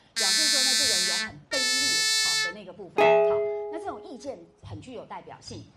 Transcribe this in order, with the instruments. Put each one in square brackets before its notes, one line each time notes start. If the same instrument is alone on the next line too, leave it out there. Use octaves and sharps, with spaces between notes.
[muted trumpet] A3
A4
[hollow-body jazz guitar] G#4 E5